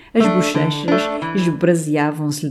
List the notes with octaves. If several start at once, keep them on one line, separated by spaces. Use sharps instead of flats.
A3 D4
D3
A3 D4
E3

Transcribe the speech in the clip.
as bochechas esbraseavam-se-lhe